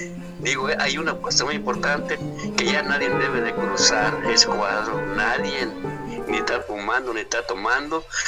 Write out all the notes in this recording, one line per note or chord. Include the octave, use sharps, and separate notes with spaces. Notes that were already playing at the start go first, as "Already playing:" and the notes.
Already playing: F3
C4
D3
G#3
F3
C4
D3
G#3
F3
C4
D3
G#3
G3 G4 A4
C#4
B4
D3 G#4 A#4
A#3
G3 A4 B4
C5
C#4 A4 B4
D3 A#4 C5
A#3 A#4 C5
G3 A#4 C5
C#4
D3 A4 B4
A#3
G3 A4 B4
C#4
D3 G4 A4
A#3
G4
A#3 F#4 G#4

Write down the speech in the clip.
digo, eh, hay una cosa muy importante que ya nadie debe de cruzar ese cuadro, nadie, ni está fumando, ni está tomando.